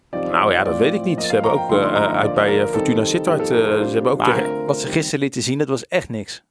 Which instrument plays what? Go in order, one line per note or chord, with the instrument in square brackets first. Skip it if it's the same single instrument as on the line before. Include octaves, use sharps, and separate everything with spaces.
[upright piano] C3 F3 C4 D#4 D5
A2 F3 C4 D5
F3 A#3 F4 D#5
F5
A#5
G5
D3 F3 A3 D#4 C6
C6
A#5
D#5
D3 F3 A#3 D5
A#4
C3 D#3 G3 C4 D#4 A4
C3 F3 A#3 D#4 G4
A4
A#4
C5
C3 G3 D4 F4
D3 A3 C4 F4 A#4
C3 D#3 G3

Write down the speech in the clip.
Nou ja, dat weet ik niet. Ze hebben ook uh, uit bij Fortuna Sittard. ze hebben ook maar tegen... wat ze gisteren lieten zien, dat was echt niks.